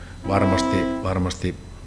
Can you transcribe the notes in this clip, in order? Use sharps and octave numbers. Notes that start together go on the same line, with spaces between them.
C4 E4